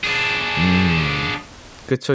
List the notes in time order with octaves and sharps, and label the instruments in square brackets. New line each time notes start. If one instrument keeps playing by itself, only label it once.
[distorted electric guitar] D4 G#4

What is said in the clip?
음, 그쵸.